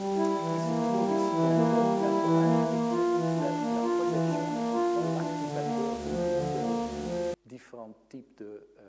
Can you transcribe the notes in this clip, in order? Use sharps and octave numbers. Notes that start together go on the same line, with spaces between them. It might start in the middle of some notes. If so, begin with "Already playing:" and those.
Already playing: G3
E4
E3
A#3
G3
E4
E3
A#3
G3
E4
E3
A#3
A#3
F4
E3
D4
A#3
F4
E3
D4
A#3
F4
E3
D4
D3
A#3
D2
F3
D3
A#3
D2
F3